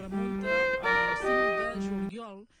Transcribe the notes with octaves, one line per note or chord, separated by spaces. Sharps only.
G3 G4
C5
A#4 D5
G4 D#5
G3